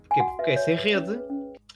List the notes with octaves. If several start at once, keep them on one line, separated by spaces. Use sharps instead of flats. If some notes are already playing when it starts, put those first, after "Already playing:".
G#5
F#4 F#5
B4 E5
F#4 C#5
B4
C#4
G#4 B4
C#4